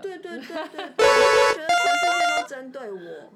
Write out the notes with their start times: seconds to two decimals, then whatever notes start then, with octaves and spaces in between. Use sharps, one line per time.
0.99 A4 B4 C#5
1.69 F5